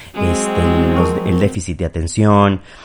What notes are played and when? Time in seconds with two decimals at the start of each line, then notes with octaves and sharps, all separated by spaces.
0.15 F#3 G#3 C4
0.96 F3 A#4 C#6